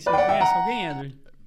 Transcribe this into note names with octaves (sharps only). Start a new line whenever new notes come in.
B4 D5
G5
D5 F#5
E5 G5
F#5 A#5